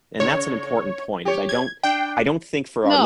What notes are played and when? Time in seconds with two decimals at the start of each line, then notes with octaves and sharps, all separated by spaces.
0.20 C#3 C#5
1.25 G4 C#5
1.49 G#6
1.83 D4 G5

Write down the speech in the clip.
And that's an important point is I don't I don't think for our no.